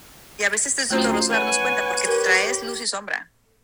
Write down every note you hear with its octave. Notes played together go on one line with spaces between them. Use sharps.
D2 F#3 A3 C4 C#4 F4 F#4 C5
B4 C#5 F#5 G#5
G4 A#4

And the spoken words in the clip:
Y a veces es doloroso darnos cuenta porque traes luz y sombra.